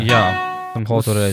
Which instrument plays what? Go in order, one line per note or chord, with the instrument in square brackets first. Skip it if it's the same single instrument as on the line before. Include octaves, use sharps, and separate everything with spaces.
[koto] F#4